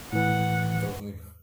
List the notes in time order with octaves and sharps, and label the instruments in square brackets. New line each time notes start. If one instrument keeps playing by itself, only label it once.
[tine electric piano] A2 E3 [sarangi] F#5